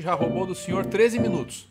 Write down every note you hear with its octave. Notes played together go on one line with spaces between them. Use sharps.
C#5
D2 C3 F3 A#3 D5
D2 C3 F3 A#3
D2 C3 F3 A#3 D5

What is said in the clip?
já roubou do senhor 13 minutos.